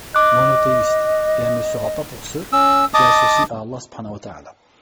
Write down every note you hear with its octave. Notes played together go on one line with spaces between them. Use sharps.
D#5 D6 F#6
C#4 E6
D#5 A5 D6 D#6